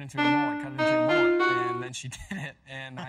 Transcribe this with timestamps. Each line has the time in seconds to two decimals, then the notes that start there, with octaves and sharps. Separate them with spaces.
0.18 D4
0.79 D#4
1.09 F4
1.40 F#4